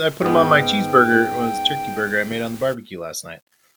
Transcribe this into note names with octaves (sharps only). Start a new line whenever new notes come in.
G#2 B3 G5